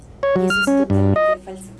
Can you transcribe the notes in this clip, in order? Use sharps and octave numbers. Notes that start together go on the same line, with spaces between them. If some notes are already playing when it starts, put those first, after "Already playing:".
C#5
F#3
F6
C#4
G2
D#5